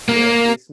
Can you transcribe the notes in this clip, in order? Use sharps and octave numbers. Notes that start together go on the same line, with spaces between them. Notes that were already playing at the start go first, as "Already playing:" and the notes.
A#3